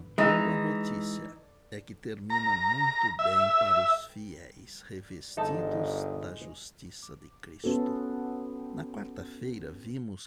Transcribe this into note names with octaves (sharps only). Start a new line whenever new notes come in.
E3 G#3 D#4
A#5
E5
G1 G#3 D#4 A4 D#5 A5 D6
B3 C#4 F#4 A4